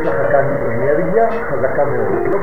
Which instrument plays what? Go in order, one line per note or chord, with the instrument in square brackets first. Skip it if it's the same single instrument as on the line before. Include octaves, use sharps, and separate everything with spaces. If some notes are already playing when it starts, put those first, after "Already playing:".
Already playing: [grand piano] A#4
C#5
D5
D5
C#5
C#5
D5
C#5
D5
A#4
A4
G4
F4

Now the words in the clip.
לך כאן אנרגיה חזקה מאוד, לא